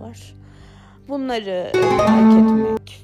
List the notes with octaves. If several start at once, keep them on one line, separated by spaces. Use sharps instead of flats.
F#4
G#4
C4
D#5
A3